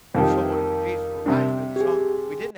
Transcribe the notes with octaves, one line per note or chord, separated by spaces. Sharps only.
F2 D#3 G3 C5
A#4
A#4
C3 G3 D4
G4
G#4